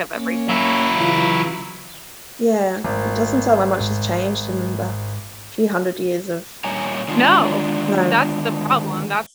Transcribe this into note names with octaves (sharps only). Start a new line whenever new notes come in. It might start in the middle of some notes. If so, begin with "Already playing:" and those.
A#3 C#4
F#3 E4
C#3 E3 F4
G#1 A3
G#2
A#2 G3 C#5 G#5 A#5
D3 D#3 G#3 D4 F4